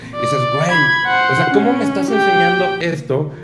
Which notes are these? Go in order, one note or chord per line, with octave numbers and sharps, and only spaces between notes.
D5
B5 G#6
C5 F#5
C#4
G4 G5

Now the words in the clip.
Y dices, güey, o sea, ¿cómo me estás enseñando esto?